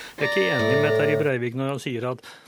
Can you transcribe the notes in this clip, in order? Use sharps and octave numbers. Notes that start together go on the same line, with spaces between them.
D5 A#5
A2